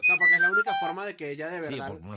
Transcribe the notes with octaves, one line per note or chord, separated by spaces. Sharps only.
D#7
B6
G6
F6
G5